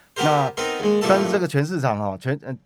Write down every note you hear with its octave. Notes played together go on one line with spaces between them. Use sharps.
B3 F#4 G4 A#4 C5
B3 C4 D#4 A#4
D#2 G#3
A1 G2 A#2 A3 A4 A5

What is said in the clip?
那但是这个全市场哈，全